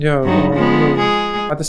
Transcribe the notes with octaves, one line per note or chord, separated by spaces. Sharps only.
G2 F#3 D#4
F3 G#3 B3
G#3 G#4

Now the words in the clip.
Jo, o jau patį